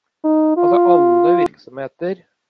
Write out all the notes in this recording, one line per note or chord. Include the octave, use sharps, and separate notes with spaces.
D#4
F4